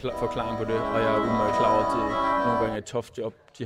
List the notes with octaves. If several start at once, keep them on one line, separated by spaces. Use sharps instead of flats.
G3 B3 E4 D#5
G3 B3 E4
G#3 C#4 E4 D#5
E5
G5
G#3 C#4 E4 E5
E5
G3 B3 E4 D#5
G3 B3 E4
G3 C#4 E4
G3 C#4 E4 E5
G5
G3 B3 E4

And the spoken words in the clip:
forklaring på det. Og jeg er udmærket klar over, at det nogle gange er et tough job, de